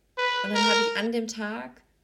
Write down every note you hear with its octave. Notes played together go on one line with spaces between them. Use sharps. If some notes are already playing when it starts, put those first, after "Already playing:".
B4
A#4